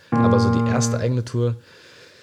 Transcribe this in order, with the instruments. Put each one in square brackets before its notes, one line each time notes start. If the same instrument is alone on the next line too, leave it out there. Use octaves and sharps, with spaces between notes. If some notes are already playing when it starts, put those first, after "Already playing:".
[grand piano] A#2